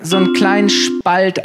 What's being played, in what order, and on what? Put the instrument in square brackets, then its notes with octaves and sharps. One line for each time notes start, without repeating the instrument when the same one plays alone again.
[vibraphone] C4 D4 F4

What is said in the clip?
so einen kleinen Spalt